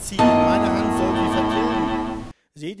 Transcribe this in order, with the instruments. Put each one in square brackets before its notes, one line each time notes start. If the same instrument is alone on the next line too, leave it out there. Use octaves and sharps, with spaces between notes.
[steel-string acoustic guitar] F#2 A#3 D#5 [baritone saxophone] A2 [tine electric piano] B3 [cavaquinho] A5